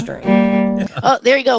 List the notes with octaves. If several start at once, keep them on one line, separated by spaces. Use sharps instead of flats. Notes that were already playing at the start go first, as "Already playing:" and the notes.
G3 A#3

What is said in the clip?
stream. Oh, there you go.